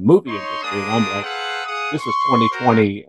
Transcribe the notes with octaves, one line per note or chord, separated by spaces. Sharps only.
D#4 C#5 C6
G#3 A#3 D4 G#4 D5 D#6
G#4 A4 B4 C5 F5 F#5
G#4 F5 F#5 D#6
C6 C#6
F#4 A#4 C5